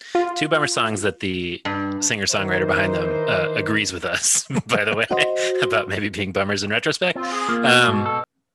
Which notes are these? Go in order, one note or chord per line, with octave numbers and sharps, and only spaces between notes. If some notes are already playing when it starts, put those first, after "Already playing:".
F4
G2
D#3 E3 D#4 A#4 C5
F#4 C5 D#5 C6
C4 F4
G#4
A#3 F4
B2
G#2
A4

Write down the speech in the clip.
Two bummer songs that the singer songwriter behind them uh, agrees with us, by the way, about maybe being bummers in retrospect. Um,